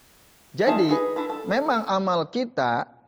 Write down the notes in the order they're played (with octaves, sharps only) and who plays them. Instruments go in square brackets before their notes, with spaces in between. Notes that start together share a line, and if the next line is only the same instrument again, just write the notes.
[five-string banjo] F3 D#4 G#4 E5 A5
D#4 G#4 B4
D4 E4 A4 B4
A4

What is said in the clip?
jadi memang amal kita